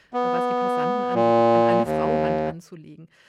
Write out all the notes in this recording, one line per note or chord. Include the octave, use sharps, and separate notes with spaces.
B3
A#2
D#2